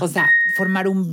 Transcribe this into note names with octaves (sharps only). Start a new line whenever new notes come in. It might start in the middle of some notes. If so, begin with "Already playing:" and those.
A#6